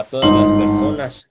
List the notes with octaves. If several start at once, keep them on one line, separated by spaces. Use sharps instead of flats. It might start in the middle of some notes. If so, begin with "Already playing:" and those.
G1 G#2 D#4 C6 F#7